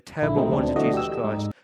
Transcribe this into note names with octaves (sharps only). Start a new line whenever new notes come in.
A#1 D3 E4
F#3 G#3 A3 B3 C4 D#4
D2 F#3 C4 D4
E3 A3 D4 F#4 D#5
G4 E6
G#2 D#4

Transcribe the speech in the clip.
terrible warnings of Jesus Christ,